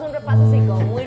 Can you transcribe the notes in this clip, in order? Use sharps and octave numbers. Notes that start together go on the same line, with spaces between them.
A2